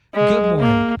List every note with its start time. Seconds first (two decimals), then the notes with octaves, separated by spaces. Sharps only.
0.15 G#3
0.60 A#3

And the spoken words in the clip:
Good morning.